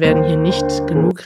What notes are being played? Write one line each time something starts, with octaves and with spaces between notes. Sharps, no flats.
D#2 A#4 C5
D3 A#4 C5
A#2 G#4 A#4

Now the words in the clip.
werden hier nicht genug